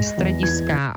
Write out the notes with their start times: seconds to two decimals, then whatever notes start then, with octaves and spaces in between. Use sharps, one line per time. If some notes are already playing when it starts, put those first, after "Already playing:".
Already playing: G#3 A#6
0.18 E2
0.43 E3 G#6